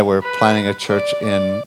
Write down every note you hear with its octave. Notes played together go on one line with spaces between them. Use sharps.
B4
D5
D5